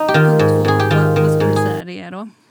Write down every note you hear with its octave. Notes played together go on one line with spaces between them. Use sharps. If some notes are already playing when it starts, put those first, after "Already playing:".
Already playing: D#4
G4
D#3 F4
G#2
G#2 G#4
G4
D#3 F4
D#3
G#2
G#4